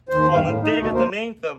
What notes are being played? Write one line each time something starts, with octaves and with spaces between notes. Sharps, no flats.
D#2 C5
E2 G2 D#3 F5
A2
D#4
D2 B2 A3
A#3 A#4 C5